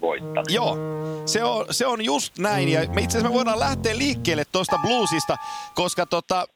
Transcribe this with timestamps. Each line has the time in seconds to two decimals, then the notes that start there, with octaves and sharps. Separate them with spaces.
0.20 D#3
0.59 D#3
2.48 C#3
2.86 F2
3.24 A#3
3.55 F1
4.08 A#2
4.69 G#5 A5 D6